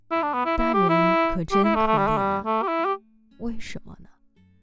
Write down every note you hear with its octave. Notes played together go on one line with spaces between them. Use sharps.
E4
D4
B3
E4
E4
G4
E4
G4
E4
A3
A3
G3
A3
G3
A3
G4
E4
G4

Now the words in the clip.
：“大人可真可怜啊，为什么呢？”